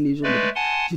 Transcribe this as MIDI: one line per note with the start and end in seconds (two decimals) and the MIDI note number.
0.23 0.49 56
0.23 0.49 57
0.23 0.49 71
0.23 0.49 74
0.55 0.86 78
0.55 0.86 80
0.55 0.86 81
0.55 0.86 84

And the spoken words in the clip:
les jours de quoi? Je